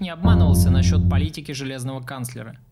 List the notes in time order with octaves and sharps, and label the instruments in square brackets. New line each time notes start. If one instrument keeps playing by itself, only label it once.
[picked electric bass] G1 F2